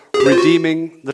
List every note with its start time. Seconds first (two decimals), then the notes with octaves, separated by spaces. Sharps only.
0.14 G#4
0.20 G4
0.26 C5
0.32 F4
0.38 F#4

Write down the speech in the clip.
redeeming the